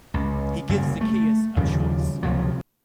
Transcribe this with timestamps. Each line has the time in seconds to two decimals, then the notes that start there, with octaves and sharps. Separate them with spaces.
0.14 C#2
0.69 F#1 C#3 G3
1.01 A3
1.56 D#2 C#3 F3 G3
2.23 C#2 C3 F3 F#3